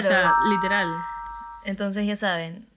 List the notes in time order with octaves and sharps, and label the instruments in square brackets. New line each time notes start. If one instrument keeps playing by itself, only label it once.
[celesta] A#5 D6 E6 G6